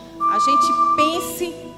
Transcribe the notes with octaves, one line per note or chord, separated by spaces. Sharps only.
D6